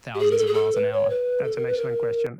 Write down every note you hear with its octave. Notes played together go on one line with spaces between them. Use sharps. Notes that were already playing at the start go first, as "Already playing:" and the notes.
G4
G#4
A#4
A4
G#4
A4
B4
C#5
B4
A4
A#4
B4
A#4